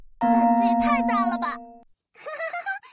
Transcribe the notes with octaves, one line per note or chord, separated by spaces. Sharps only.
A#3 B3 F5 A#5